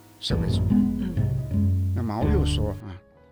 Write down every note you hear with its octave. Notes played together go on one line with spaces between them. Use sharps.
A#1 E2 G2
A1 F#2 A#2
F1 G#3 B3
B1 G#2 C3
F#2 G#3
D1 D2 G2 D3